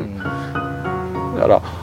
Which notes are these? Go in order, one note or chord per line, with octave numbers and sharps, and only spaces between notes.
F#6
C#2 C#6 F6
C#2 D#6 F#6
F#3 C#6 F6
C#2 A#5 C#6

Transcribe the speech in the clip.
ん。だから、